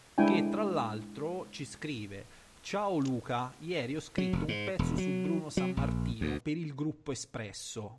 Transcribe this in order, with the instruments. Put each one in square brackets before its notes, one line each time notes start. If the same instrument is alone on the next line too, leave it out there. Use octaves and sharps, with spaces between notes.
[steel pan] G#3 D4 E4 G5 G#5
[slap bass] F#3
F1
G#2
E1
F#3
F#3
A#1
D2